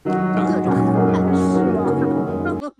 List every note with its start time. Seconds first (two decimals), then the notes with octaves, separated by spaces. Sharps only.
0.05 D#3 F#3 D#4 F#4
0.34 G#2 G#3 F#4
0.65 A#2 F#3 C#4
0.94 F#2 F#3 A#3 D#4 G#4
1.25 F#2 F#3 C#4 G#4
1.55 G#2 D#3 A#3 F#4
1.84 C#3 F#3 A#3 C#4 G#4
2.15 F#2 D#3 G#3
2.44 G#4